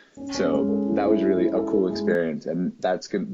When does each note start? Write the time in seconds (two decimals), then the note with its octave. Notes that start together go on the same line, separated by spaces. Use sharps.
0.17 C#4
0.35 C#4
0.52 G#3
0.69 A4
0.86 E4
1.03 E4
1.21 E4
1.38 E4
1.55 A4
1.73 A4
1.90 G#3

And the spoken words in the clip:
So that was really a cool experience, and that's good.